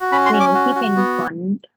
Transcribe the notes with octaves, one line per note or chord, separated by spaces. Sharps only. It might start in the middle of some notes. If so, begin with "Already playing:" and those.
Already playing: F#4
C#4 B5
C6
C#4
D6
F#4
F#4
B3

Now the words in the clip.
เซลล์ที่เป็นฟอนต์